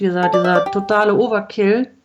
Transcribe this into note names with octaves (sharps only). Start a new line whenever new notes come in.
A4
D5
E5
D5
G4